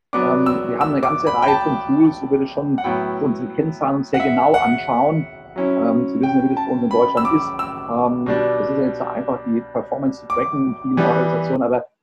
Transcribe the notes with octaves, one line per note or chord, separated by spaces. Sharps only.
F#3 B3 D4 D6
E6
E6
D6
B5
G5
A5
F#5
A2 F#3 B3 E4 G5
F#5
E5
F#5
F#3 C#4 E4
G5
A5
B5
E6
D6
E6
B2 G3 D4
D6
E3 G3 B3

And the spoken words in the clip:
ähm, wir haben eine ganze Reihe von Tools, wo wir das schon also unsere Kennzahlen sehr genau anschauen. Ähm, Sie wissen ja, wie das bei uns in Deutschland ist. Ähm, das ist ja nicht so einfach, die Performance zu tracken in vielen Organisationen, aber